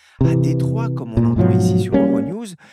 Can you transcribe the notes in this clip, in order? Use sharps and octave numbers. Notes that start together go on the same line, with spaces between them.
C3 E3
A#2
G#2 B2 F3 F#3
G3 A#3 C#4